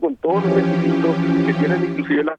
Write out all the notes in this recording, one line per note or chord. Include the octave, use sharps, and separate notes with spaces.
E3 F3 C#4 G4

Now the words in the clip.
con todos los requisitos, que tienen inclusive las